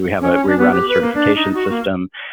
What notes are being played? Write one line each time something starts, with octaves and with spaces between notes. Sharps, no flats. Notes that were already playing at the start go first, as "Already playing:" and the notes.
C#4
C#4
D4
B3
G4
B4
A#3
D4
D#4
F#4
A#3